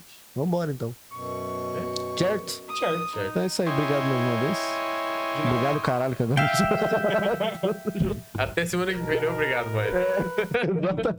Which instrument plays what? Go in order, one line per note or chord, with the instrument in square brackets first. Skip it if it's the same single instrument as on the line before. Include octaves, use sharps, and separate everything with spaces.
[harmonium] F#2 B2 [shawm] C#6
[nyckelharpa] D#6
D#4
[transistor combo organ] E4 C#5 D#5 G5 G#5 C6
[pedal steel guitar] E5 G5 [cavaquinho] F5
[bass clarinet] B2 [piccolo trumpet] A#4
[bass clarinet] B4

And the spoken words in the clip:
Vambora, então. É? Certo? Certo. Certo. Então é isso aí, obrigado mais uma vez. De nada. Obrigado, caralho, que agora a gente Até semana que vem, né? Obrigado, mais. É, exatamente.